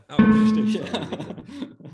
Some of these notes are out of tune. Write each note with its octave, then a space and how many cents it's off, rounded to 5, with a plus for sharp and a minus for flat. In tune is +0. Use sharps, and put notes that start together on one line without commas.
A3 -30